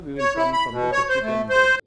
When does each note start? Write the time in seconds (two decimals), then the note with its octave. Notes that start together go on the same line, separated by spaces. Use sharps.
0.18 C#5
0.36 E4
0.53 B5
0.71 B2
0.92 C#5
1.09 C5
1.22 A3
1.50 C5